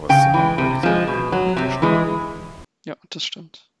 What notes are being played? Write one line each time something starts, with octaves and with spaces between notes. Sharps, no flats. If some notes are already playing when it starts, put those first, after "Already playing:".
C#3 G5
E3 G#3
C3
F3 G#3
B2
F#3
C3
E3 G#3